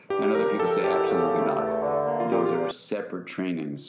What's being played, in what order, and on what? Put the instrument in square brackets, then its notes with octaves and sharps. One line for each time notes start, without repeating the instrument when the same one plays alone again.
[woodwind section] G2 [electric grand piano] G4
[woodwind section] F3 [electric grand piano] A#4
[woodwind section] G2 [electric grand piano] A4
[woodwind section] E2 [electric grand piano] G4
[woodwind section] C#3
A3
E2
D3
A#3
[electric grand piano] F4
[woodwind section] A#2 [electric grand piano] G4